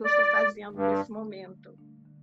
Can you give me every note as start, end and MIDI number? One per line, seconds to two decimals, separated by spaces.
0.05 0.49 74
0.75 1.01 43